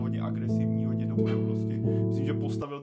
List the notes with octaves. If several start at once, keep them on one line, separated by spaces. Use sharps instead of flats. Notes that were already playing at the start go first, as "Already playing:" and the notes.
Already playing: A2 E3 A3
A2 E3 A3
A2 F#3 A3 E4 A4
A2 F#3 A3 E4 A4